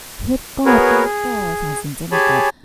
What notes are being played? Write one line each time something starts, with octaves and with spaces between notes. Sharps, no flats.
B3 F#4 G#4 A#4 B4 C#5
G#4
G4 G#4 C#5 G#5 A5 B5